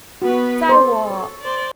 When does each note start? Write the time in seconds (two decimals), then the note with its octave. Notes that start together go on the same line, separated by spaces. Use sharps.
0.22 B3 F#4 B4
0.69 A4 C5
1.11 C#5
1.41 C5 D5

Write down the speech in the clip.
在我。